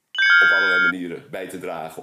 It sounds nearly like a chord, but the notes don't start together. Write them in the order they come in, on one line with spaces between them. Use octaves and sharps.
F#7 G6 C#7 G#6 F6